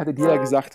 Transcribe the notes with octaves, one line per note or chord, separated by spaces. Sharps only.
G3 C4 F4 G#4 C5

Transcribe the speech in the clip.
hatte dir ja gesagt,